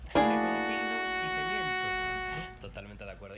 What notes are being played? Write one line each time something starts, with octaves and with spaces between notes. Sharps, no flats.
A3 A#3 D4 E4 F#4 G#4